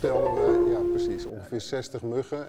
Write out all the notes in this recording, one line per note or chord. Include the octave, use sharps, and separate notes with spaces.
C5
C#5
A5
G#4
F4